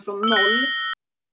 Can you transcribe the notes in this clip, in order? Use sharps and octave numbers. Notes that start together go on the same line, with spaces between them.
E6 F#6 A#6 G7